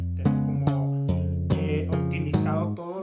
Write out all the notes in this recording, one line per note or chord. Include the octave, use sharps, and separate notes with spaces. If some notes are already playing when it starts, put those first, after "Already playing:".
Already playing: F2
C#3 G#3 B3
C#3
F2
F2 D#3 F#3
C#3 F3
G#2 D#3 F#3